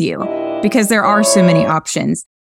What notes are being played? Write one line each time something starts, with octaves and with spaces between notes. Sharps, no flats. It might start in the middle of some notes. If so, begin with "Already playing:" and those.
D#2 A#2 D4 E4 G4 D#5
F2 G3 E4 C#5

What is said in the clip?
you because there are so many options.